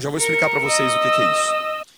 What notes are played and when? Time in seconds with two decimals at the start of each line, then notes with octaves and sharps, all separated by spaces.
0.19 A#4 C#7
0.65 D#5 E6